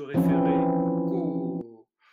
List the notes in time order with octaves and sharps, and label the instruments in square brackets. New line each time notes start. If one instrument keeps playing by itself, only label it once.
[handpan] E3 F3 C4 C#4 E4